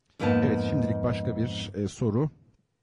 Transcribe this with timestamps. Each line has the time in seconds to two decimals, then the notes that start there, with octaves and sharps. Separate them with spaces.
0.19 F2 G#2 A#3 B3 D#4 A5